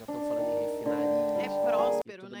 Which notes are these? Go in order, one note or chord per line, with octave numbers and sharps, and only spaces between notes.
D4
D#3
D6
D3
G5
G3
A#3
G#4